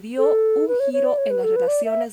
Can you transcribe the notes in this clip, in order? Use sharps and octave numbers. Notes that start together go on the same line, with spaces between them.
A4
B4
C#5
C#5
D5
C#5
B4
A4
B4
D5
E5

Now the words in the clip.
dio un giro en las relaciones